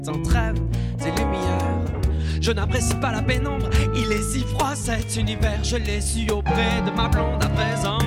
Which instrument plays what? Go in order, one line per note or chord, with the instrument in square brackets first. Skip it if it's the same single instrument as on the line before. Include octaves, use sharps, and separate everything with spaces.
[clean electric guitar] E3
[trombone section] D#3 A#3 B3 C#4 D#4
[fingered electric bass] A1 G#2
[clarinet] A#3
C4
A4
[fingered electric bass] G2
[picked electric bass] G#2
G1
[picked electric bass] D3 F3 [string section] F#3 D4 [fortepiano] A#4 G5 G#5
[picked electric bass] G2 C#3 [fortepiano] D#4
[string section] E4 F5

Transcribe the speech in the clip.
t'entrève des lumières. Je n'apprécie pas la pénombre, il est si froid cet univers. Je l'ai su auprès de ma blonde, à présent